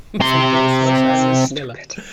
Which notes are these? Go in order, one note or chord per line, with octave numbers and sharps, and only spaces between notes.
C3 C6